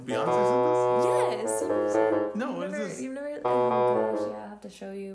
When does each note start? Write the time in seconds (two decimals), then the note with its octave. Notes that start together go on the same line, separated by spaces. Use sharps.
0.10 A2
0.27 B2
1.44 A2
1.60 F#2
1.69 G#2
1.94 A2
2.11 G#2
3.45 B2
3.71 B2
3.95 A2
4.13 G#2